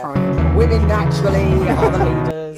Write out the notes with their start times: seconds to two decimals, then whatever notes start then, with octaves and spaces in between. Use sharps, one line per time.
0.15 C#3 F#3
0.38 D#2 E3
0.60 D#2 E3
0.83 C#3
1.05 C#3
1.28 D#2
1.51 C#2 E3
1.61 D#3
1.74 B2
1.80 D#3
1.96 B2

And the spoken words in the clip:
trying to control. Women nature. naturally are the leaders.